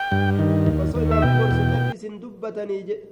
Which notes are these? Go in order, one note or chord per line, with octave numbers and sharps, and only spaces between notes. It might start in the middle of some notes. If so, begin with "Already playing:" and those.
Already playing: G5
G2
D#3
D#2
D#2
E5
B2 G5
E2